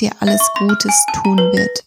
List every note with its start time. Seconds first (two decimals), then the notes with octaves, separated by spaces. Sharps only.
0.27 E5
0.40 C#6
0.56 C6
0.69 F6
0.89 G#5
1.08 A5
1.25 A#5
1.38 B4
1.57 A#6